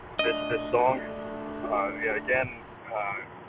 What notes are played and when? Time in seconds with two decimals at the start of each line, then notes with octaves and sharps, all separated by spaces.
0.19 A3 D4 D#5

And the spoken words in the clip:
this this song. Uh, yeah, again, uh,